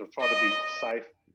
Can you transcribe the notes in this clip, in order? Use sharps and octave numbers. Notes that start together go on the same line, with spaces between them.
D#5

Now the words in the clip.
I've tried to be safe.